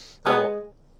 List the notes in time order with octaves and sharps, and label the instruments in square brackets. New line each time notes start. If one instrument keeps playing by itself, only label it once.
[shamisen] G#3 [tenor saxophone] B3